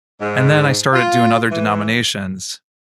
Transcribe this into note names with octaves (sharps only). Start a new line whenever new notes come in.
G#2
F4
E3